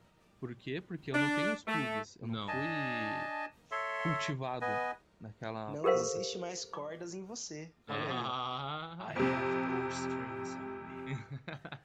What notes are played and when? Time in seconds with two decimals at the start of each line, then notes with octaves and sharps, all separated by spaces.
1.14 D4
1.68 A3
2.48 D4 D#5 G#5 A5
3.71 A4 C#5 E5 C6
4.61 B3 B4 D#5 G#5
5.84 G4 A4 A#4 C5 F5
6.73 D6
9.16 F2 C3